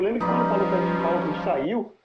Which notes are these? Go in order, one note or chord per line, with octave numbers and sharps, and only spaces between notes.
F3 G3 C#4 D#4 B4 D5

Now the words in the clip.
lembro que quando o Paulo Campos, Paulo Campos saiu,